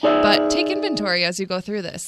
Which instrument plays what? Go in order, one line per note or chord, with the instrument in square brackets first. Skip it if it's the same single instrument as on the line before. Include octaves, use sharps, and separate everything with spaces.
[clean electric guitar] D#4 G#4 D5 E5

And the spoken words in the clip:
But take inventory as you go through this.